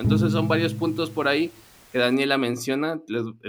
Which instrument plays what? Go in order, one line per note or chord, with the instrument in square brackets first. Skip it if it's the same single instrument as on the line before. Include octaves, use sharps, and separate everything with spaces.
[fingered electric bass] A2 C3 G#3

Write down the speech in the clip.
Entonces son varios puntos por ahí que Daniela menciona,